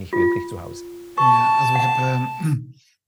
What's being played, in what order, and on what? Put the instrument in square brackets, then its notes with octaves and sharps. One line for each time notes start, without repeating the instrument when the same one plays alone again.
[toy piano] F4
[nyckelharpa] A5 [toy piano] C#6
[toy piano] F#5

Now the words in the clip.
ich wirklich zu Hause. Ja, also ich habe, ähm,